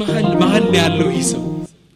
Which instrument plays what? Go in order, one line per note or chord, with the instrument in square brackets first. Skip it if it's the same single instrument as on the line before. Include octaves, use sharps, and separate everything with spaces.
[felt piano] D#3
F3 F4
D#4
F3 C4
F3 A#3
A#4
G2
G4
F3 F4
A#4
F3
G4
F3 C4
A#3
F3 D#4
D#3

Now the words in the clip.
መሀል መሀል ያለው ይህ ሰው።